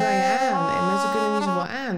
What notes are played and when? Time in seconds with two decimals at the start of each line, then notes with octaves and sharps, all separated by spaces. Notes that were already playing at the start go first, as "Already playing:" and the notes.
Already playing: C4
0.53 C#4
1.41 D4
1.46 C#4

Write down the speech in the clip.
kan je aan? En mensen kunnen niet zoveel aan.